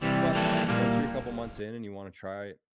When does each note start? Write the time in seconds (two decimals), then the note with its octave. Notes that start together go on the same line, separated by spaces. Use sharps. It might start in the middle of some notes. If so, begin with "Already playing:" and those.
0.01 C3 E3 G3
0.35 F3 A#3 E4 A4
0.68 A#2 G3 A#3